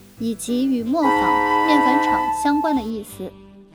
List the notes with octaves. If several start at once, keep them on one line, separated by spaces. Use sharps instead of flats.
G#2 D#4 A5 B5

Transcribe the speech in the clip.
以及与磨坊面粉厂相关的意思。